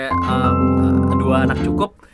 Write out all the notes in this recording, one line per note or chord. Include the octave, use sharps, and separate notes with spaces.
F2 C6
C3 G3 B3
F2 E6
C3 G3 B3
F2
C3 G3 B3
F2 C6
C3 G3 B3
D2
D3 F3